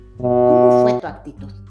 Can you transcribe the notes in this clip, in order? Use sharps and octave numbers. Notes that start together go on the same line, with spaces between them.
B2